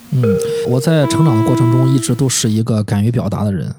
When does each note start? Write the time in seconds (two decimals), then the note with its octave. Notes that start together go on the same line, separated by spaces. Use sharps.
0.23 A#4
1.04 E4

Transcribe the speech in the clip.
嗯，我在成长的过程中一直都是一个敢于表达的人。